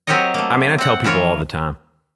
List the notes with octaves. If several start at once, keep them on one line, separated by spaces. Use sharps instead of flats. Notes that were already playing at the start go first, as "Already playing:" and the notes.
F#3 C4 G4 A#4 C#5 D#5
A3 A#3
C4 F#5
E3 F4 A#4 C#5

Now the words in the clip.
I mean, I tell people all the time